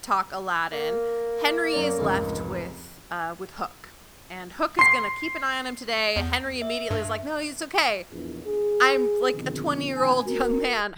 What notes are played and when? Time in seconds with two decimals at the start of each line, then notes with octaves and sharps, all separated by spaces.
0.72 A#3
1.73 F#2 C#5 D5
1.99 F1 C#2 G#2
4.79 C6 C7
6.16 E2
6.62 E5
6.91 G2
8.11 A#1 E2
8.46 G#4
9.34 F2 B2 D3 D#3
9.93 A#1 A2 D#3 C4 G#5
10.27 F#4 A#4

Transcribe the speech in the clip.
talk Aladdin, Henry is left with uh, with Hook, and Hook is gonna keep an eye on him today. Henry immediately is like, "No, it's okay. I'm like a 20 year old young man.